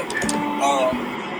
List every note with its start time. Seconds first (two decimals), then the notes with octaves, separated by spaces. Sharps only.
0.23 A3 D4
0.92 B3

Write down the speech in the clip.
Um,